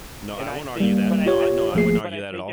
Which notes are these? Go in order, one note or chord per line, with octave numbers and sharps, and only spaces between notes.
G3 A#3
F4 G4 C#5
G#1 F3 A3 A#3 G#4 C7